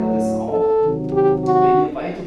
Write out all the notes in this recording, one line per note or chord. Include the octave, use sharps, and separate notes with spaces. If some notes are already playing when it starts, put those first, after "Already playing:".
Already playing: A2 F#3
A4
C3 D#3 F#3
G4
F#4